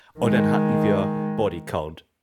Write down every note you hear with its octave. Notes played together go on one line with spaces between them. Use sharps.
D#3 G#3